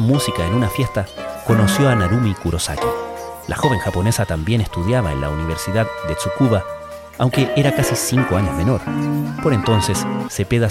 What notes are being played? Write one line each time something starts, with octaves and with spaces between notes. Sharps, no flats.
B2 D5 F#5 C6
C#4 D5 E5
A#2 C#3 G3 B3 C#5
B3 C4 E4 G#4
F3 A#3
A#5
A#4 D5 B5
A#3 E4 F#4 G4 D#5
D#5
D#4 E5
D#4 F4 G#4 B4 C#5
C4 C#4 F#4 A4 D5
C#4 C#5
D3 A#3 D4
C4
A3 G4 G#5 A#5
C3 G#3 B3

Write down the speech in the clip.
música en una fiesta, conoció a Narumi Kurosaki. La joven japonesa también estudiaba en la Universidad de Tsukuba, aunque era casi cinco años menor. Por entonces, Cepeda